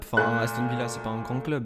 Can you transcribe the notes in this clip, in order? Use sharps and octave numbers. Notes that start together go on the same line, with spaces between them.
A#2 A3 F#6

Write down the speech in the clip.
Enfin, Aston Villa, c'est pas un grand club.